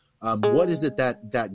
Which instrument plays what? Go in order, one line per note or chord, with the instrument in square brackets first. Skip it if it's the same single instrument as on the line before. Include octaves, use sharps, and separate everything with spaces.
[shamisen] G#3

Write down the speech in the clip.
Um, what is it that that